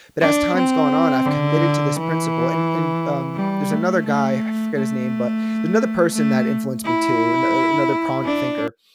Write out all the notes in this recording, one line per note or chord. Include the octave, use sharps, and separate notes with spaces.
D4
C4
D3
E3
G3
A3
A3
A3
A3
E4
D4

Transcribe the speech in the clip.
But as time's gone on, I've committed to this principle. And and um, there's another guy, I forget his name, but another person that influenced me too, uh, another prominent thinker,